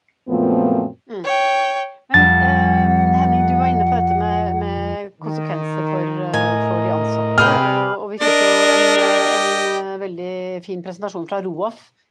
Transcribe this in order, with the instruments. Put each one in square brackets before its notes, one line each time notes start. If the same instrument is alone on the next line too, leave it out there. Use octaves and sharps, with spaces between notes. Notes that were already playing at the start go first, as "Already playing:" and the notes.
[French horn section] F#2 A#2 F3 A3 B3 C4
[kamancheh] C#5 G5
[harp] F2 G3 [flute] F#5 [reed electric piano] A6
[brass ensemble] D#3
[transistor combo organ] A2 A#4 D#5 [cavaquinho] G#5
[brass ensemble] C3 [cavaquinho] G#4 B4 G5 [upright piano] F6
[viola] D4 A#4 [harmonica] D#5
[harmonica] G4 D#5